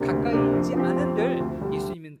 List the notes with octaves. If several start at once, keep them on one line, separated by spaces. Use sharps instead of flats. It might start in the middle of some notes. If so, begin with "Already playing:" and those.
Already playing: D2 C3 A#3 D4
D2
C3 A#3 D4
F2
F3 C4 G4
F2
F3 C4 G4
D2
D3 G3 D4 G4